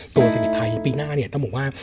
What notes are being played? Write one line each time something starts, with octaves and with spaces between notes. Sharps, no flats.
A3 D#4 E4